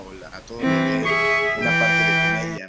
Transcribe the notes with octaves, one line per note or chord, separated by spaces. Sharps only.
E3 C4
G#4 E5 C#6
E3 G5